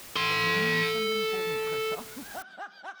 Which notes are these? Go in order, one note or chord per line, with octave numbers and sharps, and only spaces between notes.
A4 C6